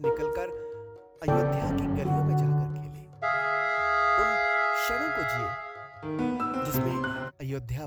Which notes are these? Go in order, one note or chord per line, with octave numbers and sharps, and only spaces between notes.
A#4
C#3 B3 A4 D5 G5
G1 F#2 C#4
D3 F#4
G#4 E5 F5
D#3
B3
E6
C4
C3
C6
F#6
C4